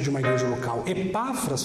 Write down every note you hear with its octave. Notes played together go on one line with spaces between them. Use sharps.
G#3 C4 D#4 B4 C5 D#5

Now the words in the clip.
de uma igreja local. Epáfras